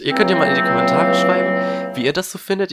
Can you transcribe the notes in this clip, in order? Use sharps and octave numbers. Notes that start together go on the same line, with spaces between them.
C#2 E3 F#3 A#3 C4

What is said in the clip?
Ihr könnt ja mal in die Kommentare schreiben, wie ihr das so findet.